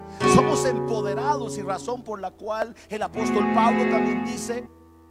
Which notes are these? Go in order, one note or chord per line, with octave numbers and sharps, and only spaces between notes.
C#3 B3 F#4
B2 F3 A3 B3 F#4 G#4